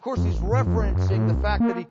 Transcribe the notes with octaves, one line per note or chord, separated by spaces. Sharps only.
F2
A1
A2
F2
A#1
F#2
A2
C2
A#3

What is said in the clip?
course, he's referencing the fact that he